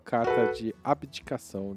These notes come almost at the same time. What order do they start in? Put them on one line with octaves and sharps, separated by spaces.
F#4 B4 A4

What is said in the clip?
carta de abdicação